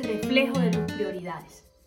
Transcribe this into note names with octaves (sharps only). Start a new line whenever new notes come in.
D#4
A#3
F3
E2
D4